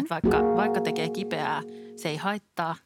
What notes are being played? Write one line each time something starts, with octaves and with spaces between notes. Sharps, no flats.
A#3 F#4 G#4